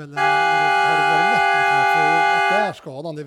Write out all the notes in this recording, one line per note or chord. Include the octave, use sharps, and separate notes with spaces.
G4 F5 G#5 F#6